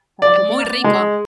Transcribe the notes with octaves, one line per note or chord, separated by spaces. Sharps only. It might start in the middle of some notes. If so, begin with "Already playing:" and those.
D5
G#3